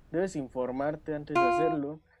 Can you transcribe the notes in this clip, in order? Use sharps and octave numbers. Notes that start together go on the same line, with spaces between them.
F4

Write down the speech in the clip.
Debes informarte antes de hacerlo,